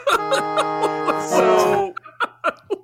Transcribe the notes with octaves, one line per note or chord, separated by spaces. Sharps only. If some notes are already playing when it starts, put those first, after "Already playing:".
D#3 G#4
F#3 A#3 D#5